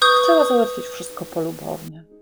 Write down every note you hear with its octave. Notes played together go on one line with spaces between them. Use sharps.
B4 C#6 D#6 G6